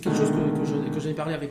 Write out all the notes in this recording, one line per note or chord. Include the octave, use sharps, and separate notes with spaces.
B2 D3 D#3 G#3 A3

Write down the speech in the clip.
quelque chose que, que je- que j'ai parlé avec